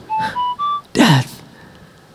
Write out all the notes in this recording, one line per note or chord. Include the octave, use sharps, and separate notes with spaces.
A5
B5
D6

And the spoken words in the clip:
Death.